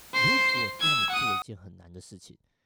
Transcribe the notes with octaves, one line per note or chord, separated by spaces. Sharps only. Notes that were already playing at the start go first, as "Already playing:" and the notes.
C5 C7
E6 G#6
F#5 D#6